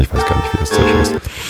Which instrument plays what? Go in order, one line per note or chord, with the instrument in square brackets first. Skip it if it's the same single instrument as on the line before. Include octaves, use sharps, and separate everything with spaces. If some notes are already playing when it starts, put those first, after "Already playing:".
[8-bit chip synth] A4 [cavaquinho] A#4 G5 D6
[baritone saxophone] G#2 [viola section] A#3 G4 A4 [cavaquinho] C6 C#6 [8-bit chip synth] G#6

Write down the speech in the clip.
ich weiß gar nicht, wie das Zeug heißt.